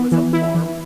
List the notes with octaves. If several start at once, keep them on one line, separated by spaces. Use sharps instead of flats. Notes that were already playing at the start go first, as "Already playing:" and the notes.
Already playing: B3
E3
E4
E3